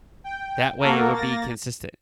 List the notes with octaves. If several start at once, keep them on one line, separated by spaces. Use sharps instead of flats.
G5
A#3 F#4 A4 A#4
A#3 A6 A#6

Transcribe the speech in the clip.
That way it would be consistent.